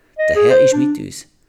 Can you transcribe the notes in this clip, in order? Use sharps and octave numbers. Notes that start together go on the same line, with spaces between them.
D#5
G#4
C5
D4